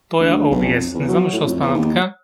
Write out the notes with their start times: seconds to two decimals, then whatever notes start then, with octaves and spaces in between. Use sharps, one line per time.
0.20 D2
0.51 B1
0.65 F2
0.94 E2
1.08 F#3
1.33 A2
1.47 F2
1.62 E2
1.75 D#2